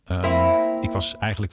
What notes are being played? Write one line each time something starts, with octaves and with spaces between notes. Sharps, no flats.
A#3 C4 E4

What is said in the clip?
um, ik was eigenlijk